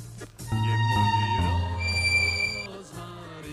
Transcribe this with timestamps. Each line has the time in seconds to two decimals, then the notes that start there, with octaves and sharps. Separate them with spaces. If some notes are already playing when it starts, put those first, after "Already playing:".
0.52 A2 A#5
0.96 G#2
1.39 F2
1.81 D7